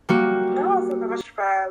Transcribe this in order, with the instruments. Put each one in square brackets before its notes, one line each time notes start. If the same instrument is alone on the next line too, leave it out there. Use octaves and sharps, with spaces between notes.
[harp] G3 A#3 F#4